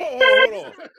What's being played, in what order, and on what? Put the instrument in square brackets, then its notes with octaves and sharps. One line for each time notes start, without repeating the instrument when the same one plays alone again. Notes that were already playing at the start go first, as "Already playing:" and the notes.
[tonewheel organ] C5